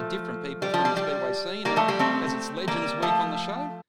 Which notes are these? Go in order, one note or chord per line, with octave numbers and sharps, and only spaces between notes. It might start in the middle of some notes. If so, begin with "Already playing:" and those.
Already playing: F3 A3
G3
F3
G3
G3
G3 A#3
F3 A3
G3
A3 C4
G3 A#3
F3 A3